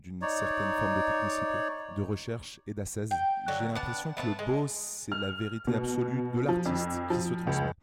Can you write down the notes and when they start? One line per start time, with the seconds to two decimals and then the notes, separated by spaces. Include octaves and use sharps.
0.22 D#4 C#5 D5
3.11 G5
3.48 D3 F#3
3.75 B3 D4 A5
4.17 A3 B3 D5 A5
4.39 G#3
5.12 F6
5.67 B2
6.49 F3
6.66 F2
7.10 F3
7.47 C#2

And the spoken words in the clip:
d'une certaine forme de technicité, de recherche et d'assaise. J'ai l'impression que le beau, c'est la vérité absolue de l'artiste qui se transmet.